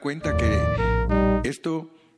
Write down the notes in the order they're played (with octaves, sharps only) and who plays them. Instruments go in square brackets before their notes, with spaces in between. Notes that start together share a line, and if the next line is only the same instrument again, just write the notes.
[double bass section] F1 D#2 A2 [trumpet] D5
[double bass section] A#1 [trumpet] A#4
[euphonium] G3 [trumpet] D#4